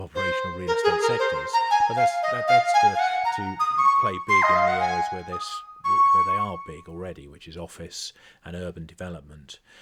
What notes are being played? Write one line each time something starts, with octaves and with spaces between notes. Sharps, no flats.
C5
A#4
G#4
A#4
C5
A#5
G#5
F5
D#5
F5
G#5
F5
F#5
A#5
D#6
C#6
C6
D#5
F5
F#5
G#5
D#6
C#6